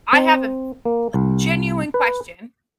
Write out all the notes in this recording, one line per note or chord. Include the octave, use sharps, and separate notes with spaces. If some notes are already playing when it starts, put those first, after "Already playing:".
C4
A#3
C2
B4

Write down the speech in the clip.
I have a genuine question.